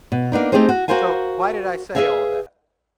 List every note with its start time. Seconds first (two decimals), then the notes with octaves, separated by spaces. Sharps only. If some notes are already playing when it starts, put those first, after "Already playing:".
0.12 B2
0.32 A#3 B3 D4 D#4
0.52 A3 C4 D#4 G4 G#4 C5
0.69 F#4
0.88 F#4 G4 A#4 C5 F5 G#5
1.95 G#4 A4 B4 E5 F5 G#5